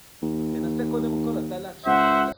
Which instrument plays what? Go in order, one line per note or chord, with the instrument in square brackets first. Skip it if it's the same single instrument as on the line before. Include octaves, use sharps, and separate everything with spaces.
[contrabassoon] D#2
[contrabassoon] C#2 [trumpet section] C5 E5 F#5